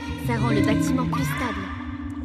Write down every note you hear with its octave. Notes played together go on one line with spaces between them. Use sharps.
E2
C3
C3
D4
G2 C#4 D#4
E3
E3
G2
D3